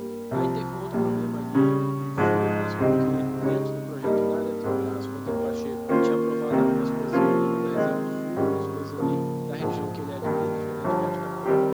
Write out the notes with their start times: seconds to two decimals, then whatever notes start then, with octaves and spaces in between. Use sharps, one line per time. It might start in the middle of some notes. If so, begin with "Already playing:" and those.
Already playing: G2 G3 A#3
0.31 C2 C3 F3
0.92 A#1 A#2 G3
1.55 C#3 G3 C#4
2.17 G#1 G#2 F3 G#3 D#4
2.78 C#2 C3 G3 C4 D#4
3.41 C#3 G#3 D#4 G4 C#5
4.03 G2 G3 A#3 D#4
4.64 G#2 G3 C4
5.26 D#2 D#3 A#3
5.89 D#3 A#3 C#4 F4 C5
6.50 C2 C3 D#3 A#3
7.13 C3 F3 A#3 C#4 F4
7.74 D#3 G#3 C4 D#4
8.36 G#2 D#3 G3 C#4
8.98 C#3 F3 A#3
9.60 A#1 G#2 F3
10.22 G2 D#3 A#3
10.84 G1 G2 F3
11.46 D#3 G3 C4 G4